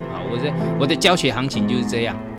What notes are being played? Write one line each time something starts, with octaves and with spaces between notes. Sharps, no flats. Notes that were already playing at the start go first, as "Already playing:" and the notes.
Already playing: A2 C3 E3 F3 A3 C4 E4
A2 F3 A3 C4 E4
E2 G#2 B2 G#3
A2